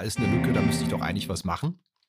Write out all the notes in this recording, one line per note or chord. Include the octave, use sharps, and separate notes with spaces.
E2 C3 F3 A#3 G4
G4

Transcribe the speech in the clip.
ist eine Lücke, da müsste ich doch eigentlich was machen?